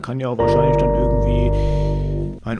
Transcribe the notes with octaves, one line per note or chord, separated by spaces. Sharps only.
G1 A#4 D5 A#5